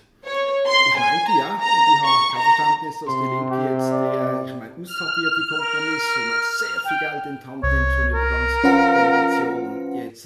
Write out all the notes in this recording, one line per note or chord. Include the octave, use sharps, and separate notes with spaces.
C#5
C6
G#5
A#5
A#5
C#6
A#5
C3 C6
G4
D5
F6
A#4
G5
C2 C#5
A#4
F3 C#4 B4 F#5